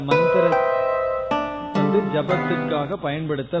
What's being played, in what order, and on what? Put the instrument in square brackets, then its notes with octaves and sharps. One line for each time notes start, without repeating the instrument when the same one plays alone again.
[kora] B4 [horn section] C5 D#5 E5
[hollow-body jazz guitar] G5
[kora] D4
[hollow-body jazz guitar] G3 [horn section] G#3 F4 A4
[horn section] C3 F#3 B3 [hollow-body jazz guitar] D#3 F5